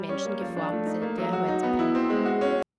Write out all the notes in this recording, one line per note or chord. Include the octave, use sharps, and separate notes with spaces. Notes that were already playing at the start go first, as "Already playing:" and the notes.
Already playing: G3
C#4
A#3
F3
D4
A3
D#4
A#3
F#3
F#4
D#4
B3
E4
C4
G#3
F#4
C#4